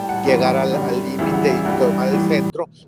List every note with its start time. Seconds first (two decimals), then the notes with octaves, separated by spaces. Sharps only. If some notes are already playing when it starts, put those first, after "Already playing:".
Already playing: A2 G3 G5 A5
0.09 F#5
0.25 F#2 E3 G3 F#5
0.72 F#2 D3 G3
1.19 D2 C#3 E3 G3 E5
1.33 F#5
1.49 E5
1.65 G2 E3 G3 F#5
2.12 A2 E3 G3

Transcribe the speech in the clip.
llegar al límite y tomar el centro,